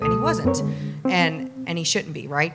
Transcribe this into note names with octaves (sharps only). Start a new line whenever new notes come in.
C#2 B2 A3 A4 D#6
F#2 B3 C4 A#4 C#5
D3 G#3
C4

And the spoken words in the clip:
And he wasn't. And and he shouldn't be, right?